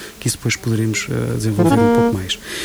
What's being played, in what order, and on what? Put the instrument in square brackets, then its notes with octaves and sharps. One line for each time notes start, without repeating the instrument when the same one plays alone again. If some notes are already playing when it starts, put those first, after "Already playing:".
[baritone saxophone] F3
E3
C#4
A#3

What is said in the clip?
que isso depois poderemos ah, desenvolver um pouco mais.